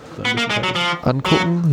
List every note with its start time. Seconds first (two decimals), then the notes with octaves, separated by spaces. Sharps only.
0.25 B3
0.37 A#3
0.50 G#3
0.63 F#3
0.75 F3
1.26 F#3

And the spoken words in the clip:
So ein bisschen Zeit ist. angucken.